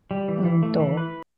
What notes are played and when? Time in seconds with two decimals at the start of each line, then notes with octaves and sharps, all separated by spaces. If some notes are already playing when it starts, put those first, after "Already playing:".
0.11 G3
0.28 E3
0.44 E3
0.63 A3
0.80 E3
0.97 B4